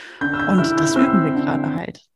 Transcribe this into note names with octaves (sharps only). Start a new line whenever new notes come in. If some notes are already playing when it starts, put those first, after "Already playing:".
D3 G6
E6
G6
E4 E6
G6
C4 E6
D3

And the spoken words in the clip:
Und das üben wir gerade halt.